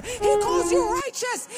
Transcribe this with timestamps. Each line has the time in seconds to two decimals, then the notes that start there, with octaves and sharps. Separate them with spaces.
0.21 G#4
0.51 F4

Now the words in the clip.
He calls you righteous.